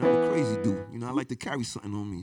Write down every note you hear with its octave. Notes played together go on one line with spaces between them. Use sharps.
E3 B3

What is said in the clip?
I'm a crazy dude. You know, I like to carry something on me.